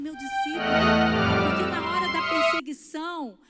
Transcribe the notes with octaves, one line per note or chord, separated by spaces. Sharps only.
G5
E2 A3 D#5 F#5 F6 F#6
F2 A2 G3 D6 F6
E6
C6
E5 D#6 F6 C#7